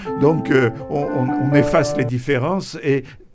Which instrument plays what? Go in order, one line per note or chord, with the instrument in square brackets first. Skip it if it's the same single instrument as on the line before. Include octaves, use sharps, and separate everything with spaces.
[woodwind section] C4 [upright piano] A4
[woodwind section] A2
C4
C4
[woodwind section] D4 [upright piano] C5
[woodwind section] D4 [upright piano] F#5
[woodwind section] D3 [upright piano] D5
[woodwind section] D3 [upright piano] D5